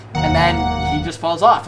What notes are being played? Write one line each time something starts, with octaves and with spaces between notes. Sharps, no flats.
E1 D#2 D#3 F#3 A#3 F#5 A#5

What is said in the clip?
And then he just falls off.